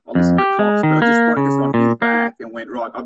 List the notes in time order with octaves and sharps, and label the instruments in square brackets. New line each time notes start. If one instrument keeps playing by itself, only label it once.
[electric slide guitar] F2
G4
G#3
D#3
A#3
C#3
A#2
A#3